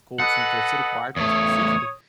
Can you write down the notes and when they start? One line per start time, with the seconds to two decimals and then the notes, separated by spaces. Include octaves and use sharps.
0.20 A4 B4 D#5 F#5
1.16 E2 A3 C#5 D#6